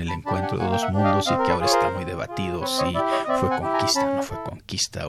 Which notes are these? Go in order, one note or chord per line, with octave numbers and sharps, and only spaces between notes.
A5 B5
D4 G4 A5 B5
F#5 G#5
A#3 F#5 G#5
G5
E5 F#5
D4 G4
D#5 F5
C4 D#5 F5
A#4
A4 B4
F4 G#4 C#5
A#4 C5
C4
F4 G#4
C4 B4 C#5
C#5 D#5
E4 G4 D5 E5
C#5 D#5
D#5
C4 D5 E5
F#5 G#5
E4 G4
G#5 A#5
C#4 A5 B5
E4 A4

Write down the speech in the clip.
el encuentro de dos mundos y que ahora está muy debatido si fue conquista, no fue conquista,